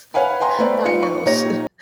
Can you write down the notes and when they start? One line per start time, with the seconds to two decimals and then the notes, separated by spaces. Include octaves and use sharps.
0.14 B4 C#5 F5 F#5 G#5 B5
0.40 G5 G#5 A#5 C6
0.59 A3 B3 B4 C5 D5
0.85 D#4 F4 C#7
1.03 C#6
1.25 A#2 D#4 G4 C#5 A#6